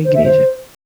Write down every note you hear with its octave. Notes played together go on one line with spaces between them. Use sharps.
C5
E5
C5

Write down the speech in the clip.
igreja.